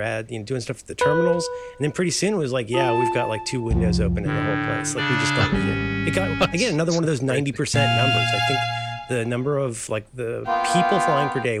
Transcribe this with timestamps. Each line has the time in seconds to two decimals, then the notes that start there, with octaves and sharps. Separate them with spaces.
1.01 B4
2.74 F4 A5
3.71 C2 F2 F3
4.26 A2 D3
4.97 C#3 D4 D5
5.52 G#1 G3 C#4
7.74 A#2 F5 G#5
10.47 A#3 B3 F4 F5 G5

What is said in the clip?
at you know doing stuff at the terminals, and then pretty soon it was like, yeah, we've got like two windows open in the whole place. Like we just don't need it. It got again another one of those ninety percent numbers. I think the number of like the people flying per day